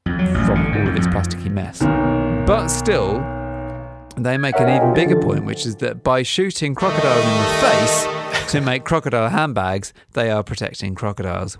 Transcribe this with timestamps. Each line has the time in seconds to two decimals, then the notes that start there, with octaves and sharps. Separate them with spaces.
0.06 F2
0.19 F#3
0.34 A1
0.55 D3
0.72 G#2
0.86 F2
0.98 F2
1.81 B1 D#3 A#3
4.35 G#6
4.53 A#4 C#5 E5 F#5
4.67 D4 G4 C5 D#5 G5 G#5
4.80 F4 F#4
4.94 F3 A6
5.06 D3
6.81 D#3 G3 A3 D#5